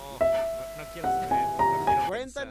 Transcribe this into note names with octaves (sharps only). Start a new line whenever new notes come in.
E5
F#5
G#5
A#5
G#5